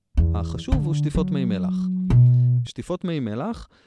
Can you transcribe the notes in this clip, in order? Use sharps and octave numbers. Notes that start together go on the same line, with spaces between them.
E2
D3
F#3
B2